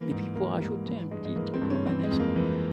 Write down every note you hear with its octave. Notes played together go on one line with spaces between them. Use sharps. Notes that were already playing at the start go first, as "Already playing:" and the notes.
Already playing: E3 A#3
G#2
E3 A#3
G3
G#2
E3
G2 G#3
G#3
E3 A#3
C4
G2
C#4
E3 C4
G#3
F2
A#3
E3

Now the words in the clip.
Et puis pour ajouter un petit truc romanesque,